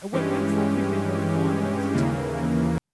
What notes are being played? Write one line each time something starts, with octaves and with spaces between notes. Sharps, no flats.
G2 E3 G#3 C#4 G4
D#2 C#3 E3 A#3